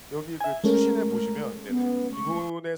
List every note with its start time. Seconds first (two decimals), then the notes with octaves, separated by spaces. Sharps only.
0.41 E5 G#5
0.64 G#3 A3 C#4 A#4
1.69 B3
2.13 C#6